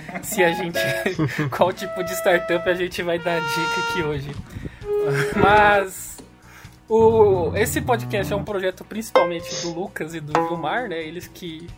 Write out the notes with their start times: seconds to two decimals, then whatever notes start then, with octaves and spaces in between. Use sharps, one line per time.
0.37 G#5
0.74 F4 C#5 E5 G#6
1.78 E5
3.20 A#4
4.84 G#4
5.34 E4 G#4 A#4
7.00 A1 F#2
7.29 C#2 G2 C3
7.45 F#2 E3
7.58 F1 D3
7.87 B2
8.19 E2 D3 F3 D4
9.15 C5
10.35 E3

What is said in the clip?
se a gente. qual tipo de startup a gente vai dar dica aqui hoje. Mas. O, esse podcast é um projeto principalmente do Lucas e do Gilmar, né? Eles que